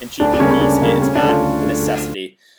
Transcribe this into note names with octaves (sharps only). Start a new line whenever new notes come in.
D2 D4
D4
C#3 G3 A#3 C#4
C#4
D2 D4
C#3 G3 A#3
A#3
D2 C#4
D4
D3 A3
F4
D2
D3 A3
D2